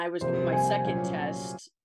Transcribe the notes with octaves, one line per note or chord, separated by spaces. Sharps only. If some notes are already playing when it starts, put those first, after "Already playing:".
C2 C3 F3 A#3 F4 C5
G#5
A#2 F#3 C#4 F4